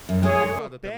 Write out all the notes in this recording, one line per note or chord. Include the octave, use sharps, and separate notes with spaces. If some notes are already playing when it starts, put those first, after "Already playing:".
F#2
G#3 G#4 C#5